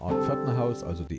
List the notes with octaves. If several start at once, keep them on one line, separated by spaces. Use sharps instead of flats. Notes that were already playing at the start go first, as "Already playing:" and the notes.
D3 G3 C4 A4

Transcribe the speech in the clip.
Art Pförtnerhaus, also die